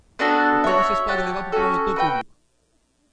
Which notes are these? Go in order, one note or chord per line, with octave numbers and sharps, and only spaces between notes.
B3 D4 F#4 A4
F#4 C#5 E5
G4 C#5 F#5 A5
C#4 F#4 A4
F#4 B4 E5 G5